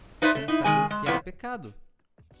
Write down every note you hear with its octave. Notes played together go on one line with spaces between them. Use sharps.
D#4 B4 C5 D5 E5
A3
D#4 E4
D#3 G#3 G#5
G#3
F2 A2 F3 B3